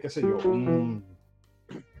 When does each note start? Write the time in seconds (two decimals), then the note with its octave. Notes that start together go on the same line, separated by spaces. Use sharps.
0.23 G3
0.44 F#3
0.66 E3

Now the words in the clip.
qué sé yo, un,